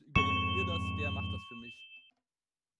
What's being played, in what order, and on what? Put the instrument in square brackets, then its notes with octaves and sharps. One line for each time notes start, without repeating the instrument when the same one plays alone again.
[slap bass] F2 G#2 C4 [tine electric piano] C#6 [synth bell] E7 G7